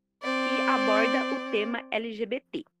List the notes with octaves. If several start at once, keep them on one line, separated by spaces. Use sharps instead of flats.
C4 D5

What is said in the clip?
que aborda o tema LGBT.